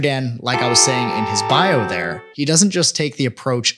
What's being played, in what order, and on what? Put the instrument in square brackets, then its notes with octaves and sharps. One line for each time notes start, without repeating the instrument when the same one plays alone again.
[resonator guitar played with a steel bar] F4 [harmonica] G4 A5 A#5 [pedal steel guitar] A4
[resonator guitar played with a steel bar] F#3 C4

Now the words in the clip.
Dan, like I was saying in his bio there, he doesn't just take the approach